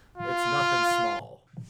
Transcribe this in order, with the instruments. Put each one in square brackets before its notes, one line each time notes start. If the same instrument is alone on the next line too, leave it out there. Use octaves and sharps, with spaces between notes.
[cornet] F4